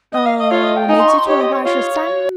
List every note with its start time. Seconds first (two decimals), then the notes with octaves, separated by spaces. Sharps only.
0.12 D#5
0.25 F5
0.37 D#5
0.50 F4 C#5
0.63 D#5
0.76 G5
0.89 D#4 G#5
0.99 C6
1.08 C#6
1.18 C6
1.26 G4 C#5
1.40 D#5
1.52 C#5
1.65 F4 C#5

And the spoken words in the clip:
呃，我没记错的话是三